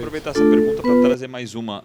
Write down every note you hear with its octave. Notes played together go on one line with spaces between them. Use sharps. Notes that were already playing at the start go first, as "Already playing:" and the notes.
A3 D4 F4 A4
B3 F4 B4